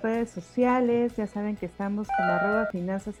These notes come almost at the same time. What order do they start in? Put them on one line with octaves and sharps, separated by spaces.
G5 F#6 E5 F6 D#5